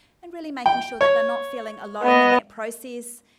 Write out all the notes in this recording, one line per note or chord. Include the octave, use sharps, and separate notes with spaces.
G5
C#5
B3 D#5